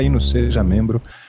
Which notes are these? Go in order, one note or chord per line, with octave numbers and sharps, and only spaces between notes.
C#2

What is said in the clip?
aí no Seja Membro.